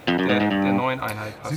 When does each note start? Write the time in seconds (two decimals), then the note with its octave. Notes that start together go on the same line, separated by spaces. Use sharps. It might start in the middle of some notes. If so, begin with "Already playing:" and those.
0.08 F2
0.19 F#2
0.29 G#2
0.40 G#2
0.51 G2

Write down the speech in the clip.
der, der neuen Einheit passen.